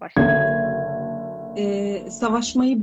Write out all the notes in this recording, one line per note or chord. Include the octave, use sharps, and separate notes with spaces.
F#1 D3 G#6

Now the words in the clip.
başladın? Ee, savaşmayı